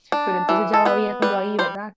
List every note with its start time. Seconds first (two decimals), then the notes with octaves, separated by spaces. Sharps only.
0.12 D4
0.49 E3
0.74 A4
0.85 B3 B4
1.22 G3 B4
1.59 G3 C5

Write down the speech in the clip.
pero entonces ya va viendo ahí, ¿verdad?